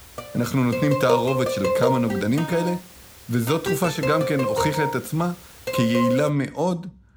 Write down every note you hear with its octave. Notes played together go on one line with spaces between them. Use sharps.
D5
C5
C5
A#4
C5
D5
C5
A#4
G4
D#4
D#4
G4
A4
C5
D5
C5
A#4
C5
C5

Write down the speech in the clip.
אנחנו נותנים תערובת של כמה נוגדנים כאלה, וזו תרופה שגם כן הוכיחה את עצמה כיעילה מאוד